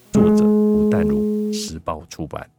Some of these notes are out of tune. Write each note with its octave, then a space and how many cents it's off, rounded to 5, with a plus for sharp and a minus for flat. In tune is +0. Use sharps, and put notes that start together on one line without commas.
G#3 +30